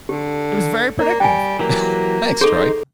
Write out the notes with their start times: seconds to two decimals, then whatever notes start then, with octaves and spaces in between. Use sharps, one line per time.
0.09 D3 G4
0.99 A#3 D5
1.20 G3 G5 G#5
1.59 E3 F#3 A#3 G4
2.41 D#4 G#4 A4 C5